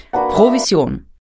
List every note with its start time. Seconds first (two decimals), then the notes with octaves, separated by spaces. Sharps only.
0.13 A#3 D4 F#4 B4 F#5
0.35 E5